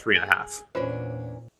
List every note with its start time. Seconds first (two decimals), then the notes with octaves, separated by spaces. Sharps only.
0.15 G#4
0.75 E2 A#2 C#4 D4 F4 B4 C5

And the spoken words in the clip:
three and a half.